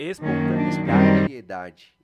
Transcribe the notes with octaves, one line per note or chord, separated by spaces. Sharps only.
F#2 D#3 F#3 A#3 C#4
D4
F#2 D#3 G3 C4 D#4